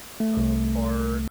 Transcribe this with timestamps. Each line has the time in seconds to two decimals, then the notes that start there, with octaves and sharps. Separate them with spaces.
0.20 A3
0.37 C2